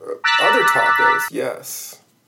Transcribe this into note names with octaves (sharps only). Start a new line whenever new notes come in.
A#5 D6 E6 F#6 A6 B6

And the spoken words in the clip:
Uh, Other tacos, yes.